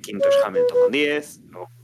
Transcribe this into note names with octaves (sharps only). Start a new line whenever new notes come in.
C#5
B4
B4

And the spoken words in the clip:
quinto es Hamilton con 10,